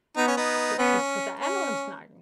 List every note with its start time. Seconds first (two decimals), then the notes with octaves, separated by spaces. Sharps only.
0.17 B3 D#4
0.28 C#4
0.37 B3 D#4
0.78 B3 C#4
1.39 C#4